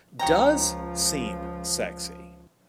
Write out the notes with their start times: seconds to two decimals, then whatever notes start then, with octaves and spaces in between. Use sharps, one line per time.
0.19 C#2 F3 C#5 G5 A#5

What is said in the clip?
does seem sexy